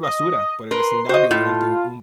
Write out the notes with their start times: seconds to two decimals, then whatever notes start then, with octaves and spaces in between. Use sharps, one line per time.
0.03 D#5
0.71 A#4 B4 C6
1.09 F#4 C5 D#5
1.31 A2 F4